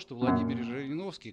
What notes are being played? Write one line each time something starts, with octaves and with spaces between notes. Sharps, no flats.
B2
F#2
A#2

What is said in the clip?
что Владимир Жириновский